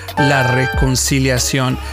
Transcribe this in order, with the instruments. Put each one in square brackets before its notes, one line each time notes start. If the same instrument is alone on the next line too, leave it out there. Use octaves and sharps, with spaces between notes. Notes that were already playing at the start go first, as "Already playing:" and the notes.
[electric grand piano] A4 D5 A5 [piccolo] G5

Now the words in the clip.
la reconciliación.